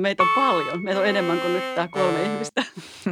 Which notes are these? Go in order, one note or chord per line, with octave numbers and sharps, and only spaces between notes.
A4 C#6
C4
D3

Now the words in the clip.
meitä on paljon. Meitä on enemmän kuin nyt tämä kolme ihmistä.